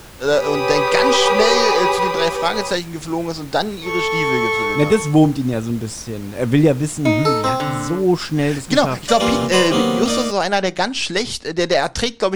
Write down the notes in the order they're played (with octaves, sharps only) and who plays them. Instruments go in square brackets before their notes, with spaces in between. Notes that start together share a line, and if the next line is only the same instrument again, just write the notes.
[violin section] G4 G#4 B4 C#5 B5 D#6
[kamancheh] A4 C#6
[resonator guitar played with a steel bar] D#4
[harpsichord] A4
C4
[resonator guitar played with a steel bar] D3
[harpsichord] D5
E3 G3 A#3 F4
B4 C5 D5 A#5 B5
C3 F#3 A#3 B3
A#3 D#4 D5